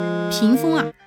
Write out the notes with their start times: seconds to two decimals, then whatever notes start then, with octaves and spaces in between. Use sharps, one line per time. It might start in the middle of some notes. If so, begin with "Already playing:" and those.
Already playing: F3 G#3
0.54 D#3 A#3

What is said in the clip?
屏风啊，